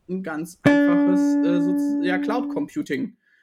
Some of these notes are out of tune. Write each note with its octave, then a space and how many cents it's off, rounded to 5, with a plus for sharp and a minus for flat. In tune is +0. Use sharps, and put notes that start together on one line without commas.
D4 -40